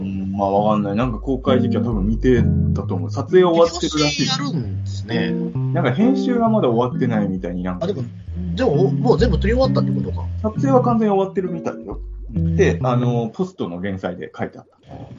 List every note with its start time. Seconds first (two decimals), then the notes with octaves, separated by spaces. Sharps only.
0.11 F2
0.56 C#3 E3 G3
1.02 G#1
1.47 G#2 G3 A#3
1.92 G1
2.37 F2 C#3 E3 G#3
2.84 G#2
3.28 E3 G#3 E4
3.74 C#2
4.19 C#3 E3 G3 A#3
4.64 G2
5.10 F3 A#3 E4 A#4
5.55 C3
6.00 G3 C4 G4
6.47 C3
6.92 E3 G#3 C4
7.38 G#1
7.83 G#2 F3
8.28 E2
8.74 C#3 F3 C4
9.19 C2
9.64 C3 G3 C#4
10.09 F2
10.54 C3 E3 G#3 C#4
11.00 E3
11.45 A#3 E4 G4 C#5
11.91 G1
12.36 F2 E3
12.81 C3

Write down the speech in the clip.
うん、まあわかんない。なんか公開時期は多分未定だと思う。撮影は終わってるらしいや。るんですね。なんか編集がまだ終わってないみたいになんかあ、でも、でも、もう全部撮り終わったってことか。撮影は完全に終わってるみたいだよ。うんで、あの、ポストの連載で書いてあった。